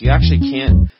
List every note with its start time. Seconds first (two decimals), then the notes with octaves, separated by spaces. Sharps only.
0.05 B1
0.22 E2
0.41 C#4
0.67 C2 F2 F#3